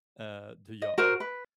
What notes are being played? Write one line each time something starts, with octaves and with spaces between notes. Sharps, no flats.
D#5
F#4 A#4 C5
B4